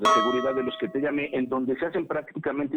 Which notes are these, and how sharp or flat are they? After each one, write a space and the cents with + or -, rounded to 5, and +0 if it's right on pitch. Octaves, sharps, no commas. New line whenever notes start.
E5 -45 C#6 +0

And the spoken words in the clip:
de seguridad de los que te llamé, en donde se hacen prácticamente